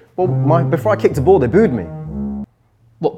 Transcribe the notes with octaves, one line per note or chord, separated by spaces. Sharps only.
C3
A2
E2
D#3
C#2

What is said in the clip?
Well, my, before I kicked a ball, they booed me. What?